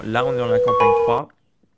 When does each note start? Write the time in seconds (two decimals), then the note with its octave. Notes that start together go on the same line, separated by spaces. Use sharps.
0.18 B4
0.49 B4
0.68 C#6
0.80 A#4 G#5 B5